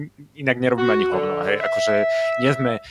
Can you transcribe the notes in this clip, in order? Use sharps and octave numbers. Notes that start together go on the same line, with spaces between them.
F#4
D3
E5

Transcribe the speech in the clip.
inak nerobíme ani hovno. Hej. Akože nie sme